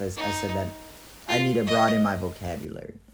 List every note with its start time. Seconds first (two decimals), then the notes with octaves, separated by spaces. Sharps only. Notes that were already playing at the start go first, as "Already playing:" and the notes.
0.16 D#4
1.28 F4
1.66 D#5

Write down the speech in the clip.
I, I said that I need to broaden my vocabulary,